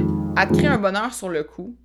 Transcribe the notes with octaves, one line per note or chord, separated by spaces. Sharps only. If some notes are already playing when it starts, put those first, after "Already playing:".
Already playing: F2 D#3 G#3
F2 D#3 G#3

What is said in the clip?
Elle te crée un bonheur sur le coup.